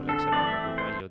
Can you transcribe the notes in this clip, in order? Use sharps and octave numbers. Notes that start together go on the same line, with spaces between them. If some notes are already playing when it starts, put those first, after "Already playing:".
Already playing: D3 C4
A4
E3 A3 C4 D5
E5
C5